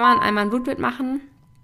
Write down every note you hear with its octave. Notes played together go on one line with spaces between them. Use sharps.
C6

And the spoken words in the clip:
man einmal ein Blutbild machen.